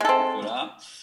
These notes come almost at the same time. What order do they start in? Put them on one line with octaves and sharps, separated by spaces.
G#3 A4 C4